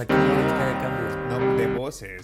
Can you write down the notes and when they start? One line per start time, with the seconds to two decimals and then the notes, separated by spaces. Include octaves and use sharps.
0.09 D#2 D#3 G3 C4
1.39 C2 C3 D#3 G3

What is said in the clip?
Aquí no, No. queremos que haya cambio. No, de voces.